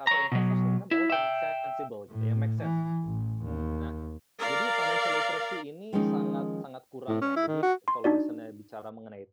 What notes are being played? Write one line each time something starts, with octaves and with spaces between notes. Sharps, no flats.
C#5 A#5
B2 F#3
E4
E5 G5
A2
E3
A1
D#2
A#4 D5 F5
D#3 F3 G#3 A#3 C#4 D#4
A2
C#4
E4
D#3
F#4
C6
D4 D#4 F#4 D5